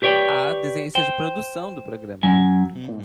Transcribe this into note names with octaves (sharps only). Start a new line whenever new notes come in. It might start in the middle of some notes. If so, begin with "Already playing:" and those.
G4 B4 C#5 D5 G5
C5 G5
F#2 F#3 G#5